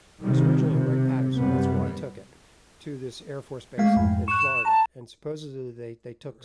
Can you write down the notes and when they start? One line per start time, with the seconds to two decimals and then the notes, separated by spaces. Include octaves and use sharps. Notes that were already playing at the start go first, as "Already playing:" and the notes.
0.22 C3 D#3 G3
0.72 C3
1.36 F#2 C3 G3 B3
3.78 G#3 A3 F5
3.96 F2 G#2
4.28 C#6 F#6 E7
4.65 A5 A#5